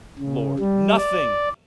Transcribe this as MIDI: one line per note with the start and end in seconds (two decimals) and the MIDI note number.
0.19 0.55 49
0.59 0.95 55
0.97 1.48 74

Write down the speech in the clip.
Lord. Nothing